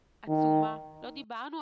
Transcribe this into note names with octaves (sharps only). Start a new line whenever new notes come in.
D#3